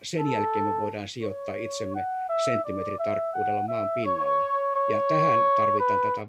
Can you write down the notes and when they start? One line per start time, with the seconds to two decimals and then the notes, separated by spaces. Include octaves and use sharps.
0.18 A4
1.23 C#5
1.93 F#5
2.28 E5
2.64 D5
2.98 E5
3.34 F#5
3.69 E5
4.04 C#5
4.74 C#5
5.79 B4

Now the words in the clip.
sen jälkeen me voidaan sijoittaa itsemme senttimetritarkkuudella maan pinnalle. Ja tähän tarvitaan tätä